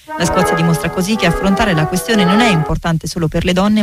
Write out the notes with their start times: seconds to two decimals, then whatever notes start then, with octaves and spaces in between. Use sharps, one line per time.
0.09 D#4
0.16 E2
0.23 D#4
0.33 A4
0.37 E2 G#4
0.59 E2
0.81 B2
1.03 B2
1.14 G4
1.25 F#2 G#4
1.47 F#2 G4
1.69 F#2 F#4
1.91 E3
2.13 C#3 G#4
2.24 A4
2.35 F#2 G#4